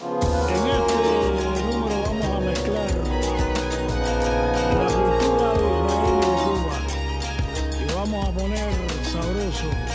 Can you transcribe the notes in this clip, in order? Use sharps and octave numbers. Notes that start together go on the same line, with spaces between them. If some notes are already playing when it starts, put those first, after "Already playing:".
Already playing: C#3 F3 B3 F4
G#4
B4
F#3 A#3 C#4 A#4
C#5
F4
F4
F4
F#4
D#3 G#3 C#4 F4 A#4
A#4
A#4
F#4
F4
F#4
G#4
A#2 F#3 B3 C#5
D#3 F#3 B3 D#4 D#5
A#5
A#5
F#5
C#3 F3 B3 D#4 F#5
F3 A#3 C#4 G#4
A#4
G#4
G#4
G#4
F#3 C#4 F4
F#4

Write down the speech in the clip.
En este número vamos a mezclar la cultura de Israel y de Cuba. Vamos a poner sabroso